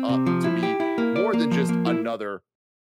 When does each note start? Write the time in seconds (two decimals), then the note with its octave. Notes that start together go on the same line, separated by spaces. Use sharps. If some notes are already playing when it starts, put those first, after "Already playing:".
Already playing: C4
0.09 C3
0.26 F3
0.44 E4
0.63 G4
0.80 E4
0.98 A#3
1.16 D5
1.33 A#3
1.51 F3
1.69 A#3
1.87 E4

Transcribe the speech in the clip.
up to be more than just another